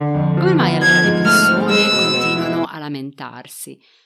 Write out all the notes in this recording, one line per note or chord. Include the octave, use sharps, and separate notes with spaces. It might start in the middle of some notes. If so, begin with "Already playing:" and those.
Already playing: D3
F2
F3
B3
F3 G#6
G#2
A3 F6
C4
G#3 E6
B2
B3
E4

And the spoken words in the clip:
Come mai allora le persone continuano a lamentarsi?